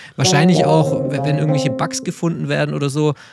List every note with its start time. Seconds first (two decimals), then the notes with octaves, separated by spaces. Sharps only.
0.24 F#3
0.55 D#2
0.87 C4
1.17 C#3
1.49 C4